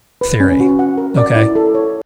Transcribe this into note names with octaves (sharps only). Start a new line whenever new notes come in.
B4
C#4
F#4
F#5
A#4
D5
E4
A4
C#5